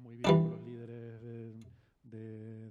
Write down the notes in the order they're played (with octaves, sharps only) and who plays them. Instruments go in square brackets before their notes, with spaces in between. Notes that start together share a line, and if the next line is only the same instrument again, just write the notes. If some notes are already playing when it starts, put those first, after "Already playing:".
[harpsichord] E3 G3 D4